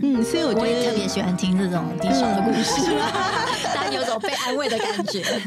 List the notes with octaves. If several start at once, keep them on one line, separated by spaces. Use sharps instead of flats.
C3 A#4
F1
D#5
F2
E5
D#3
C3
F1
F2
D#3
F#3
F#2
D#3
A#3
E5
F#3 F5
F#2 G5
D#3 G5
A#3
E3 G#5
G5
B1
G#5
A2
B1
E3
B1
A2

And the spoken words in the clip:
嗯，所以我觉得我也特别喜欢听这种低潮的故事，嗯是吧大家有种被安慰的感觉。